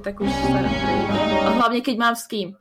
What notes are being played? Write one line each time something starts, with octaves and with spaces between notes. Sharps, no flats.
C2 C#4
C3 G3
G#1 C#4
G#2 G3
G2 D#4
G3 C#4